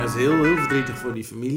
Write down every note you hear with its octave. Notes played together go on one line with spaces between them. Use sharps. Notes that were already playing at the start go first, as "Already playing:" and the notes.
Already playing: C#2 C#3 F#3
A4
B4
A4
F#4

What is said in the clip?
Dat is heel, heel verdrietig voor die familie.